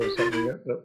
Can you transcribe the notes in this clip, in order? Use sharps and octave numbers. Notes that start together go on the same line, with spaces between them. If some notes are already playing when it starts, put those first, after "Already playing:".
G4
F4
E4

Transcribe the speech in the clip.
of something that